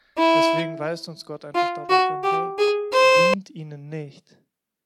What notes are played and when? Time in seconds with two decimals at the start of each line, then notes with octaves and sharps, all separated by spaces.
0.18 E4
1.55 F4
1.90 F#4
2.24 G4
2.58 G#4
2.93 C5